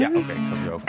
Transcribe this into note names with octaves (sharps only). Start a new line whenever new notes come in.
G#2 C#3
A3
G#2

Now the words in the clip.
Ja, oké, ik zal het over.